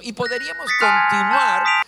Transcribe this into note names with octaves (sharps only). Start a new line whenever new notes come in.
F#6 A#6
D#6 A6 B6 C#7
G#5 A5 C6 F6 F#6 F7
G#6
A5 C6 G6 E7
D#6 B6 D7 F7